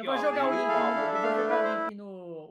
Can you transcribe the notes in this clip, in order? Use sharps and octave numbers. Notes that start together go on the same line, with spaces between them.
G#4 G#5
A5
E4
G#5
A4 F5
D4
E5
A3 F5
A4
E4 B4
C5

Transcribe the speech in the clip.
Eu vou ó, jogar o link no. Eu vou jogar o link no.